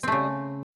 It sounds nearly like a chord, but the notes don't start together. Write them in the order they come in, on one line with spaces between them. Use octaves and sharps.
C4 A3 C#3